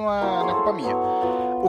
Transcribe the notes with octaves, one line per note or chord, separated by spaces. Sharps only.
A#3 E4 F#4 C5
G#4 C5 C#5 C6
A4
F#3 B3 C#5
B3 F4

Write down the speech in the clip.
não é, não é culpa minha. O